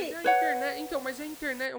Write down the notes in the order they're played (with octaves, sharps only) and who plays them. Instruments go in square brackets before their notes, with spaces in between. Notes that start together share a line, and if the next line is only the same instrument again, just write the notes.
[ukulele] B4 C#5 F#5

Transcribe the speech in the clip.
Mas é a internet. Então, mas é a internet.